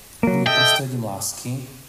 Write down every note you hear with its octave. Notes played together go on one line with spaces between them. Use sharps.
F#3 A#3
A4 D#5 E5 G5